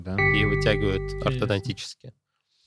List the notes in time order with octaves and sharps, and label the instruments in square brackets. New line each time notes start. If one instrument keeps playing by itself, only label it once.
[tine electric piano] G1 G4 B6 C#7